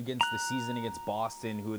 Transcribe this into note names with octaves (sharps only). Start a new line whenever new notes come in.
A#5 F#6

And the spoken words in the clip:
against the season against Boston, who